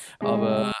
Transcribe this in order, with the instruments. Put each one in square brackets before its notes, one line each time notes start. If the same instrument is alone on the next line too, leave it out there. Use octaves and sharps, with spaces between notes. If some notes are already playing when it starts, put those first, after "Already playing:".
[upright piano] C3 G#3